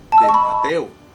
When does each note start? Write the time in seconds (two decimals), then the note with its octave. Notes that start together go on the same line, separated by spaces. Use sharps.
0.12 A5
0.18 E6
0.23 D#5
0.29 C#6
0.34 B5